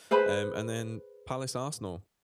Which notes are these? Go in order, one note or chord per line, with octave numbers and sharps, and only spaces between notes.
G#4 B4 C5 B5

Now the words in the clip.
Um, and then Palace Arsenal.